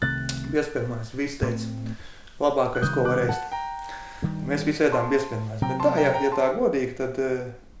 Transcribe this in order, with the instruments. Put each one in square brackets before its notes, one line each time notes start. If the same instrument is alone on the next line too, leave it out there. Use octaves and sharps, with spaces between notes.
[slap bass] C2 C3 D#3 A3 [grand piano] F#6 A6
[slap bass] A2 A3 C4
[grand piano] F#6
[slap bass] C3 D#3 G3 [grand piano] D#6 G6
[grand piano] D6 F#6
F#5 A5
G5 A#5
[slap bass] G2 D#3 G3
[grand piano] A5 C6
[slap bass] C3 F#3 C4 [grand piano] G5 A#5
[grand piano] A5 C6
G5 A#5
G5 A#5
A5 C6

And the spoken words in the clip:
piespiedu mājas. Viss teica, labākais, ko var ēst. Tad mēs visi ēdām piespiedu mājas. Bet tā, ja, ja tā godīgi, tad uh,